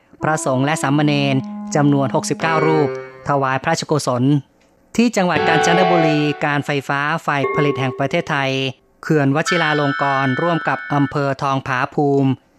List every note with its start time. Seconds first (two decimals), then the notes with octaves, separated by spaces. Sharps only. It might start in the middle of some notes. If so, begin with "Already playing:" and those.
0.21 E4
0.87 G#3
2.41 C3
5.36 F#4 A4 E5 G5 G#5
7.44 G4
9.46 E6 F#6 G6 A6 C#7 G7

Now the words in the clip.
พระสงฆ์และสามเณร จำนวน 69 รูป ถวายพระชกุศลที่จังหวัดกาญจนบุรีการไฟฟ้าฝ่ายผลิตแห่งประเทศไทยเขื่อนวชิราลงกรณ์ร่วมกับอำเภอทองผาภูมิ